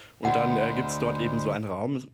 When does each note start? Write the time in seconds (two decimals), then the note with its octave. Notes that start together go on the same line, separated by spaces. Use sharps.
0.25 D2 G3 G#3 F#4 C5 F#5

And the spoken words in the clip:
Und dann äh, gibt es dort eben so einen Raum.